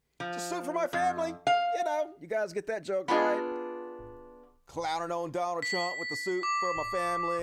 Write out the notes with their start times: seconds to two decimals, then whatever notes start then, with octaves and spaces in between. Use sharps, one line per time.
0.20 F3
0.93 F2
1.47 F5
3.08 B3 D4 F4 G#4 D5
5.62 B6
6.43 D6